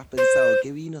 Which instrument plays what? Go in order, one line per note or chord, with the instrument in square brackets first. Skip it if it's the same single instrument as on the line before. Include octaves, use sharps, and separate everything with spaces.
[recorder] C5